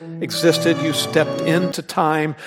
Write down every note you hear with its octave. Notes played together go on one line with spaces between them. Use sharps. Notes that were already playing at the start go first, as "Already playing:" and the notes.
Already playing: E3
D5
E3
B2
C#3
B2 D5
A2
B2
C#3 C#5
E3
C#3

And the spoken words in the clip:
existed. You stepped into time.